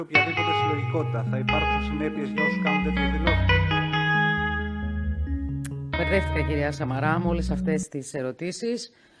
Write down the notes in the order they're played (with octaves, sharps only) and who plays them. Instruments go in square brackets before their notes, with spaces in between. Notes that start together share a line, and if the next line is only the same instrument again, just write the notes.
[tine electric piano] G#2 [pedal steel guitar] F#4
[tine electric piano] G#2 [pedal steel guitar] G#4
[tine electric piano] B2
B2
B2
G#3
[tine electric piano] C#2 [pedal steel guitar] G#4
[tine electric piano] G#3
D#4
G#3
[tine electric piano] F#3 [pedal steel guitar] B4
[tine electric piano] F#3
[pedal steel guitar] G#4
[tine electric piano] B1
[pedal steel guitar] C#4
[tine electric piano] B1
[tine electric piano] F#2 [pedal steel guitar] D#4
[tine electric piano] D#3 [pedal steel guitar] B4
[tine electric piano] D#4 [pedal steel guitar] G#4
[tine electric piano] D#3 [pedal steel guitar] G#4
[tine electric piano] G#3
D#2
G#3
D#2
C#2
C#4
C#3
C#3
[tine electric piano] D#2 [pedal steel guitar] D#4
[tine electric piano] D#2
C#3
C#3
B2
F#3
B1
F#3